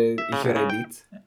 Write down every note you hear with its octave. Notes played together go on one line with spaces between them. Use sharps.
E5
C#3
A#1
C#3
G5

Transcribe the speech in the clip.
ich Reddit